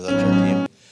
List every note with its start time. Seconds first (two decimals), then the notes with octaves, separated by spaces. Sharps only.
0.08 A1 A2 F#3 B3 C#4 D#4
0.33 C#4